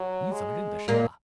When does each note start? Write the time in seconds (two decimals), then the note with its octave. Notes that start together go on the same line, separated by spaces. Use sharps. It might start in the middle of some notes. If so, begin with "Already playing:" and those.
Already playing: F#3
0.32 G#3
0.88 A#2 A#3